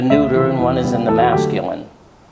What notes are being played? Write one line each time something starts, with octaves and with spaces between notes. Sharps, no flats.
D2 E5
C#3 E3
E2
C#3 G3 B3
E2 A4
F#4
D3 F#3 A3 G4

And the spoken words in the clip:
neuter and one is in the masculine.